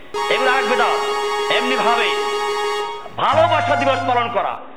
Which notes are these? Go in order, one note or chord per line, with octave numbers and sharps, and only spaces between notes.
G#4 A#5 C#6
G#2 F5 G#5 B5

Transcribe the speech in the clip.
এগুলো আরেক বেদাত। এমনি ভাবে ভালোবাসা দিবস পালন করা।